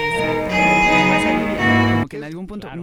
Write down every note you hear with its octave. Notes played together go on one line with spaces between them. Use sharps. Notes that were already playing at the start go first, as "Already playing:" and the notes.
Already playing: A#4
B2 G#3 D#4
E2 D#3 F#3 G#4
C#3 F#3 B3 D#4
D#2 D#3 G#3
G#2 E3 A#3 F#4